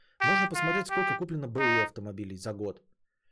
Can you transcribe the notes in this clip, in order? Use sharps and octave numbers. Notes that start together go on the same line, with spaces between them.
G4
F4
G4
D#4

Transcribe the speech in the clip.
Можно посмотреть, сколько куплено БУ автомобилей за год.